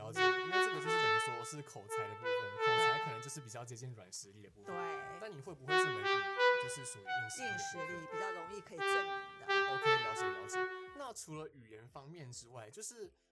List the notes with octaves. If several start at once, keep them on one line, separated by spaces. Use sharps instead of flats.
F#4
F#4
A4
A4
B4
A4
G4
F#4
G4
B4
F#5
G5
C5
A4
G4
G4
A4
F#4
F#4